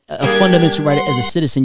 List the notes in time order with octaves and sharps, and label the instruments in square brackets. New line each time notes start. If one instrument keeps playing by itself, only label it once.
[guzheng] G3 A#3 G#4 [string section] D4 G4 G#6
[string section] F#5 C6